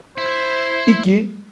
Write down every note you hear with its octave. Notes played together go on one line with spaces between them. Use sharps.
E4 C5